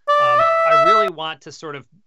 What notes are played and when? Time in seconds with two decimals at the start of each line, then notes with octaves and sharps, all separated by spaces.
0.08 D5
0.39 E5
0.70 E5
0.85 E5